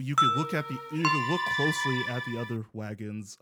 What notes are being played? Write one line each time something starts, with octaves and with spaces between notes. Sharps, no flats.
A#4 E6
B5 C6 D6 A6